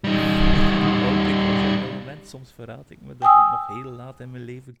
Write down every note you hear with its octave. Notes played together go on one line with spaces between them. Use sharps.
G3 D#4
G5 G#5 D#6 E6